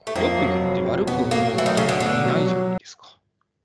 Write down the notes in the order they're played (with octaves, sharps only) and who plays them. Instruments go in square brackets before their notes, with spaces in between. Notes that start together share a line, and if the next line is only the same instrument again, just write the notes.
[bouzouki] A3
[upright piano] F2 [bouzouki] A#3
[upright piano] F#3
F1
F2
[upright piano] B2 [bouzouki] B3
[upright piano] A3 [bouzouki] A#3
[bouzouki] E3 [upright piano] F#3
[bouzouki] D#3
[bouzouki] C#3 [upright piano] A3
[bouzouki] D3
[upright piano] B2 [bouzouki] D3
[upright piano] F#3
F#3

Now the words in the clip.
よく言って悪く思う人っていないじゃないですか。